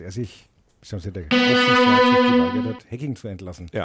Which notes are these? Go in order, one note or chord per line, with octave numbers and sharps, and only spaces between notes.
B3